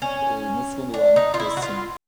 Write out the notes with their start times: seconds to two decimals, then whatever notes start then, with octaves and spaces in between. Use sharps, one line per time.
0.02 C#4
0.94 D4
1.16 D#4
1.34 F4
1.40 E4
1.57 F#4
1.62 F4